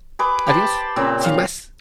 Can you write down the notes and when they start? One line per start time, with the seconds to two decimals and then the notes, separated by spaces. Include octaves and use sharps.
0.19 G#4 B4 D6
0.47 G4 C5 A5 B5
0.96 A#2 C#3 C4
1.24 F5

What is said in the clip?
Adiós, sin más.